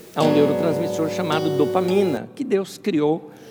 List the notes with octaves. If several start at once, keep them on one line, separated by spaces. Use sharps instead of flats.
G#2 F#3 B3 D4 G#4
F#4
G#4